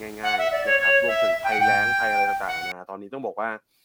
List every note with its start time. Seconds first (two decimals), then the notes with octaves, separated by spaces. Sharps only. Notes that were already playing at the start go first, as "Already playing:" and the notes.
0.23 F#5
0.38 E5
0.52 D5
0.66 C#5
0.80 C#5
1.07 E5
1.44 G5
1.52 F#5
1.60 G5
2.47 F#5